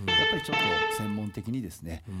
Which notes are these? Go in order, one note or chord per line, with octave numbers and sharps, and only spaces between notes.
A4
A4